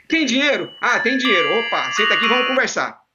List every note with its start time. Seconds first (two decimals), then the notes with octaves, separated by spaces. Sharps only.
0.10 F#7
0.86 G#6 A6
1.06 G#6
1.25 D6 B6 C7 D7 F7 F#7
1.96 C#6 D#6 F#6 A#6 F7 F#7
2.23 C#6 E6 D7 D#7 F7 F#7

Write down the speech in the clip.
Tem dinheiro? Ah, tem dinheiro. Opa, senta aqui, vamos conversar.